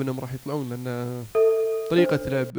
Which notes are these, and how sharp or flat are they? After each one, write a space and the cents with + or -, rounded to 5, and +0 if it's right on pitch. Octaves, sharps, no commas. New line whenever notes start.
A4 +20 E5 -30
D4 +0 C5 +0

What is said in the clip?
إنهم راح يطلعون لأن طريقة لعب